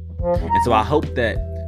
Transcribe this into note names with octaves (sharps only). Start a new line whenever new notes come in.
F3
E2
A#5
C4